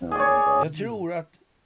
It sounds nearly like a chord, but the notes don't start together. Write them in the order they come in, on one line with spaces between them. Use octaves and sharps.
G#4 D5 C#5